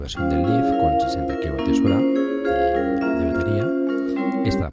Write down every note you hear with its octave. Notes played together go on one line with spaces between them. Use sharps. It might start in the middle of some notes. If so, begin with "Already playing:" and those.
G3 C#4 F4 C5 F5
C#4 E4 G#4 C#5 F5
E4 A#4 F5
C#4 F4 C5
E4 A#4 E5
A#3 C#4 E4 A#4
C#4 F4 C5
E4 G#4 C#5
F4 G#4 C5 F5
G3 C#4 E4 A#4
A#3 C#4 F4 G#4 E5
F4 C5 E5
C#4 F4 C5
G#3 C#4 F4 A#4
G3 C4 E4 A#4 C#5
G3 C#4 G4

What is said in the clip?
versión del Leaf con 60 kWh de, de batería. Está